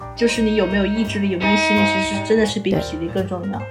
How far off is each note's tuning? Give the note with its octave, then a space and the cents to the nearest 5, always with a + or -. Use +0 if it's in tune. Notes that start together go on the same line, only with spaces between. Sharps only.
D#4 +20
D#4 +35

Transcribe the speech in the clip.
就是你有没有意志力，有没有心力，其实真的是比体力更重要。